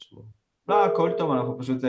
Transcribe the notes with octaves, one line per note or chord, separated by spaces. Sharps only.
G#4 A#4 E5